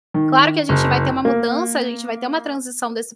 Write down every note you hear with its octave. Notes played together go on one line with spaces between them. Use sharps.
D#3
F#1
A#3